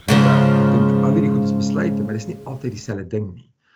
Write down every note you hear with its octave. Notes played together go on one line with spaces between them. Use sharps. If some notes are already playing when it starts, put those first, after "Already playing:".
G#2 C#3 F3